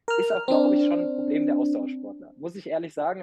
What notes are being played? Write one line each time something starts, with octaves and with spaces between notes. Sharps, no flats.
A#4 F6
C4 D4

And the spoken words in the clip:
Ist auch, glaube ich, schon ein Problem der Ausdauersportler. Muss ich ehrlich sagen.